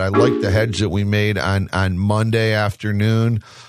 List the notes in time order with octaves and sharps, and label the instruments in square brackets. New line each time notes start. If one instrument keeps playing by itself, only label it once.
[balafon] A#3 D4 F4 G4 G#4